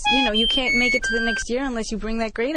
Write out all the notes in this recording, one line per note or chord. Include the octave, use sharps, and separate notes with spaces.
G#5
G7
C#7
G6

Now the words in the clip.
You know, you can't make it to the next year unless you bring that grade